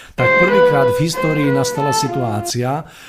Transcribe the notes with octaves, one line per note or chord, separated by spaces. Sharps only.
C5
B4
C5
B4
A4
F4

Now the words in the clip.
tak prvýkrát v histórii nastala situácia,